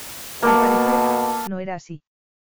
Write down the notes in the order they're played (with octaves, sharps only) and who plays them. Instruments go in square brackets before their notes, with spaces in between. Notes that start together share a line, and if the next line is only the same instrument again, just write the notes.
[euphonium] B2 [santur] A#3 A4